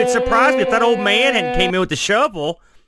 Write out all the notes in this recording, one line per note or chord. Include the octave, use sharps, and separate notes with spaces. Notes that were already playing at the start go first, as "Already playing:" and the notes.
Already playing: B3
C4
B3